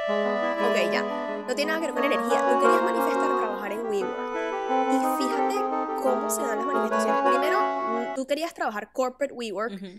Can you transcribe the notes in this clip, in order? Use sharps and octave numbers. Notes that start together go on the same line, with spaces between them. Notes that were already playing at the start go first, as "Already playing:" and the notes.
Already playing: D5 E5
G#3
B3
E4
G#3
G#3
B3
D4
G#3
G#3
B3
D4
A#3 C#5 D#5
A#3
C#4 B4 C#5
F#4
A#3 A#4 C5
A#3
C#4
F#4
B3
B3
E4
G4
B3 A4 B4
B3
E4
G4
C4
C4
D#4
G4
A#4
C4 A4
C4 G#4
D#4 A4
G4 A4
A3 G#4 A#4
A3
C#4
F#4
A3 G#4 A#4
A3 B4 C#5
C#4 B4 C#5
F#4 B4 C#5
F5
F#4 E5 F#5
C#4
F#4
C#4